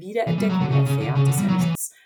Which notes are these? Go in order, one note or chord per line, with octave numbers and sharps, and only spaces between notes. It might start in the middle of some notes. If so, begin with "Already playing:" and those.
E3
G3
F#3
D3
C#3
C#3
D3
C#3
D3
G3
F#3
E3